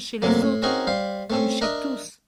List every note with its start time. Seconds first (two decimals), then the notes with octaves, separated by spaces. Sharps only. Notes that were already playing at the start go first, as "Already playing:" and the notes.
0.22 F#2 C3 F#3 A3 A#3
0.42 A2
0.63 C4 C#4 D#4 F#4 G#4 A#4
0.87 G3 C5 F5
1.30 A3 C4 C#4
1.61 D4 A#4 D#5 E5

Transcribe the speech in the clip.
chez les autres, comme chez tous,